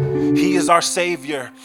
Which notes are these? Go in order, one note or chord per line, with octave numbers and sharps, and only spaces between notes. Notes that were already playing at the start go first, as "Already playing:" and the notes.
Already playing: C#3 F#4 A4
D4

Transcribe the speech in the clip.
He is our Savior.